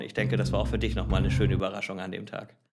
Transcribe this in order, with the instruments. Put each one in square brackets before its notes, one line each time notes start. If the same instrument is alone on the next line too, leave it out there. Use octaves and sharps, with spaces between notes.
[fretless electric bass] C3 F#3
B1 A2
[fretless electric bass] E1 C3 [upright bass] G#2